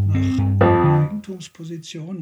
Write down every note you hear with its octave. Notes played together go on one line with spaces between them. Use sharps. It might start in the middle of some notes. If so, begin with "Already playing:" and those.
Already playing: G2
C4
G2
F2 F3 C4
D3